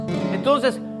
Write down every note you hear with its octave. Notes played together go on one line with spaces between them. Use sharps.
F3 F#3 G#3 C#4 D4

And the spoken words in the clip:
Entonces,